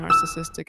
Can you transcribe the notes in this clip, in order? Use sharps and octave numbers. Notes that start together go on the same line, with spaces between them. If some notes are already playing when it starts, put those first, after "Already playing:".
E6